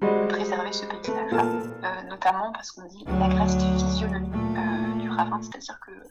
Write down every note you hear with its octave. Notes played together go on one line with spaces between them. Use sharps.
G3 G#3 F#4 C5 D#5
A3 B4
A#2 F4 A4 A#4 A5
D2 F#3
A#2 A3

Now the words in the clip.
préserver ce paysage-là, notamment parce qu'on dit l'agreste physionomie du ravin, c'est-à-dire que